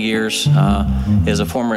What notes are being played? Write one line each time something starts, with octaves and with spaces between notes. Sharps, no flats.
C#4
D3
C#2
C2
G#2
E2